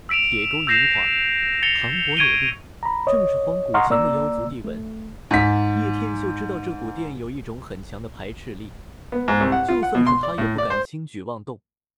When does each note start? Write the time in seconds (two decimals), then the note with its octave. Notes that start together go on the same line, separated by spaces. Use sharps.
0.09 E6 B6 D7 E7 F7
0.67 E6 G6 A#6 C7 E7 F7
1.63 A6 C#7 F7 G7
2.17 C#6 G#6 D7 D#7 G7
2.83 A#5 B5
3.07 C#5 D#5
3.74 D#5 F#5 A#5 C6 C#6 F6
3.90 A#3 D5 A#5 E6
4.64 A3
5.31 G#2 B6
9.12 B3
9.28 G#2
9.41 C2
9.52 F#5
9.68 F4
9.83 F#5
9.95 B2
10.07 C6
10.23 D5
10.38 A2
10.58 D5
10.70 C5